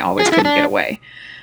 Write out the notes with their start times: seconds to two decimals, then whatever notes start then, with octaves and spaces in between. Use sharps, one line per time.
0.19 G#4
0.26 F4
0.32 E4
0.38 A4
0.45 D4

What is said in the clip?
always couldn't get away.